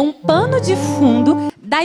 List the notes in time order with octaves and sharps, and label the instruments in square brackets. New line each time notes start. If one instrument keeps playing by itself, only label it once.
[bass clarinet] F3
[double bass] G#2 [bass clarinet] D3
[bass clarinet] D3
F#3
C#4
D4
D4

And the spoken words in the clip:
um pano de fundo da